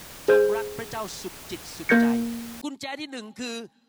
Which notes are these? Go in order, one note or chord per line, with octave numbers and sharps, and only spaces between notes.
G#4 C5 G6
A#3 A#4 G6 G#6 A#6 C#7